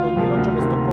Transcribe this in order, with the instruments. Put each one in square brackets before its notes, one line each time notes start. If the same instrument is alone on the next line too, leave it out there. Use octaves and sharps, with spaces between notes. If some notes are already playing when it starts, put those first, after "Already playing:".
Already playing: [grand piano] D2 F4 F5
C3 F3 A#3
D2
C3 D#3 A#3